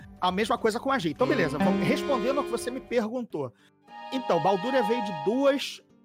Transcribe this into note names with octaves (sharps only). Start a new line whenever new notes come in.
C#3 C4
G3 G#3 F4
D#5 G#5 A#5